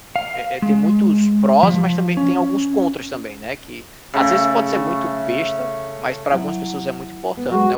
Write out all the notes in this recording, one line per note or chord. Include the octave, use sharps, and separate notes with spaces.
F5
G#3
F3
C#4
C#3 A3
F#3 E4
B3
F#3 G#3 F#4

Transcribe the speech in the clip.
é, é, tem muitos prós, mas também tem alguns contras também, né? Que às vezes pode ser muito besta, mas para algumas pessoas é muito importante, né?